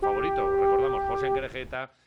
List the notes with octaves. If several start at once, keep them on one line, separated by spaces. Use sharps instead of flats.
G4